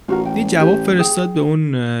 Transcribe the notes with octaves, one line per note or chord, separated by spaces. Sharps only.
A1 F4 F#4 A#4
G5
G4
G#4 G5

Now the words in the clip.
دید جواب فرستاد به اون